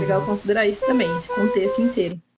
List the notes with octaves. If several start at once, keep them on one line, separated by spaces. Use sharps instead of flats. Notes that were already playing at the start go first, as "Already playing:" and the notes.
Already playing: B4
C5
B4
B4
C5